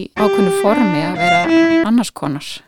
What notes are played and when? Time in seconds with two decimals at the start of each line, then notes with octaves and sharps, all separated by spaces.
0.18 G4
0.71 D4
1.18 F5
1.48 E4